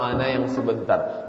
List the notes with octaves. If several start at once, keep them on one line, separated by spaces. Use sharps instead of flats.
E2 B2 C#4
C4
C#4
C4
C#4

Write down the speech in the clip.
mana yang sebentar.